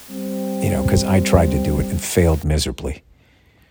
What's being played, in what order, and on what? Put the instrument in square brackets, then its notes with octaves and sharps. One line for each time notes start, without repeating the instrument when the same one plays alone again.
[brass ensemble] G3 C4